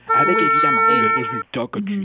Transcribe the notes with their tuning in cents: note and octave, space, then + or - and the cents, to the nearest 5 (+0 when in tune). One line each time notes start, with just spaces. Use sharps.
A4 +40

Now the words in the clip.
Avec évidemment le résultat que tu mhm.